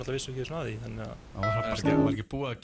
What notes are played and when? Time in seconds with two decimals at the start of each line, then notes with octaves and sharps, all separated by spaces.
1.43 E5
1.84 D#3 C#4 D4 F4 G#4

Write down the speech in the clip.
náttúrulega vissu ekki svona að því þannig að það var, ekki- var ekki búið að